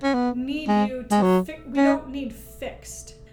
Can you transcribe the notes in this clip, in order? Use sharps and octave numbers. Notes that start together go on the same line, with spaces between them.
C#4
B3
G#3
G#3
F#3
C#4